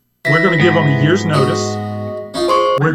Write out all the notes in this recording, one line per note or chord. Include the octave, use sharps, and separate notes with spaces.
E3 A#6 B6
G#2 B3
G#3 F#4 D#5
C#4 D#4 F4
G#4 C5 C6 C#6